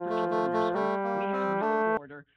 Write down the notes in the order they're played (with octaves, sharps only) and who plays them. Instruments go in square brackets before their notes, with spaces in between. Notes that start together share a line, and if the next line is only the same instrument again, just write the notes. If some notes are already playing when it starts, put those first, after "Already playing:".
Already playing: [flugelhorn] F3
[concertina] A3
A3
A3
[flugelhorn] G3 [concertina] A3
[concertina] A#3
C4
[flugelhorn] A3 [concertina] D4